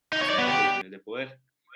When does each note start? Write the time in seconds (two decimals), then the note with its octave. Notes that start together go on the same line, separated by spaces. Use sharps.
0.13 D#4
0.21 C#5
0.30 D5
0.38 B3
0.47 G4